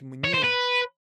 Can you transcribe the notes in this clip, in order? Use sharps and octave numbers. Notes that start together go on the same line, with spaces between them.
C#5
C5
B4